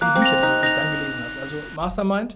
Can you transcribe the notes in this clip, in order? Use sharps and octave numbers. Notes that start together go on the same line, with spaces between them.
A#3 F#6
C4
A#6 F7
D#4 F#6
D#4 A#6 F7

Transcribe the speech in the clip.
die Bücher, die du dann gelesen hast. Also Mastermind,